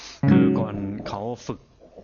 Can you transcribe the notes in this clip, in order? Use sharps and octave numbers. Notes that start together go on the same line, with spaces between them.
G#2 C#3 F#3